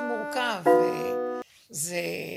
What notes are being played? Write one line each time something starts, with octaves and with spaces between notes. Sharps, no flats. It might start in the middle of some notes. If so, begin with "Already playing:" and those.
Already playing: D4
B3 D#4 F#4 B4 F5 B5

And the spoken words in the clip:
מורכב, זה